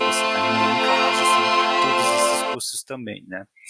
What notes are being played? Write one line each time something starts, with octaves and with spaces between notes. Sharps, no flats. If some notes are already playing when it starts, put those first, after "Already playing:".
Already playing: A3 C4 F4
A5
A5
A#5
C6
C6
E5
D5